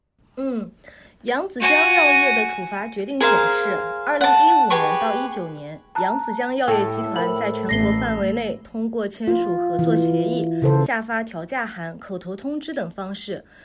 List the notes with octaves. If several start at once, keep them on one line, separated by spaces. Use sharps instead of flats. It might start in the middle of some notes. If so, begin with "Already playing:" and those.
F#4 G#5
G#4 A#4 C5 F5
F#5 A5
G4 G#4 B4 C#6
A5 A#5 F#6
A2 A4 G5 A5
A#4 C5 B5 F#7
A1 A#6 C7 G7
F4
E3
C#3 A4 C5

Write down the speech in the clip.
嗯，扬子江药业的处罚决定显示，二零一五年到一九年，扬子江药业集团在全国范围内通过签署合作协议、下发调价函、口头通知等方式，